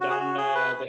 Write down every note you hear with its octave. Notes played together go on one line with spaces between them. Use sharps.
F#4
G#4
F#4
G#4
B4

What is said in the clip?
done, they